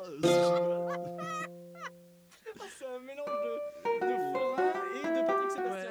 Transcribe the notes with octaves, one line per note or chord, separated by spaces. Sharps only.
F3 D#5 F5
D5
A#4
F#4
C5
F#4
G4
E4
G4
F#4